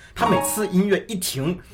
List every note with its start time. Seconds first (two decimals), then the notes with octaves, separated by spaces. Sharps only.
0.21 C#6
0.26 A#5
0.31 C#5
0.36 G#5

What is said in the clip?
他每次音乐一停